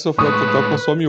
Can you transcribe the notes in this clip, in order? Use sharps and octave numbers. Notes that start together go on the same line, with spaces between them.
A2 G#3 B4 C#6 D#6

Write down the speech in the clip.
sua frota total consome